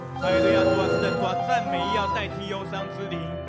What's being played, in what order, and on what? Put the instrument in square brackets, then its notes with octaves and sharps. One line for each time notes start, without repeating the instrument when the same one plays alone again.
[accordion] E2 A#2 F6 [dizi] C#5
[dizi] B4
F5
[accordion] C#4
[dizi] B5 [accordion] F6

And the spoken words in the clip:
哈利路亚，主啊，是的，主啊，赞美要代替忧伤之灵。